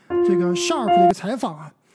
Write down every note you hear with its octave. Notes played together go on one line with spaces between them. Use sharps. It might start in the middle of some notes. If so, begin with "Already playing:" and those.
F4 F5
F4 F5